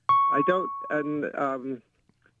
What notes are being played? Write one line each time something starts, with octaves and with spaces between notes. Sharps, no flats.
C#6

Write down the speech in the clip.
I don't, and um,